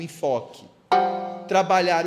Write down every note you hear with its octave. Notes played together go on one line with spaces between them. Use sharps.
F3 G3 F#4